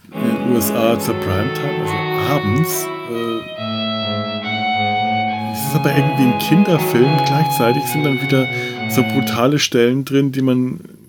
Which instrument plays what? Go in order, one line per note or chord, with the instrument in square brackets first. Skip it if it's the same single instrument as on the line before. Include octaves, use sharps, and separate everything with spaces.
[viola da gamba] E3 G#3 [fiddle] C#4
[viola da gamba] E3 G#3
[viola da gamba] D#3 F#3 [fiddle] A4
[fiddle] F#4
E4
D#5
[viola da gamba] A2 [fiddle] E5
[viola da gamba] G#2
[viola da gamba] A2 [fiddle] F#5
[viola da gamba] G#2
A2
[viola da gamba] A2 [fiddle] G#5
[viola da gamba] C#3
C#3 E3
E3 G#3
E3 G#3
D#3 F#3
[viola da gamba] C#3 E3 [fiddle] G#5
[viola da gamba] D#3
B2
[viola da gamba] B2 [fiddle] F#5
[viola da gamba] C#3
B2
[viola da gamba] A2 [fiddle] F#5